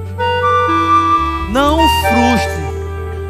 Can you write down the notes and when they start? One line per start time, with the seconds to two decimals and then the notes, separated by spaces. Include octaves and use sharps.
0.19 B4 A#5
0.42 D6
0.68 E4
1.78 A#5
2.04 D5 G5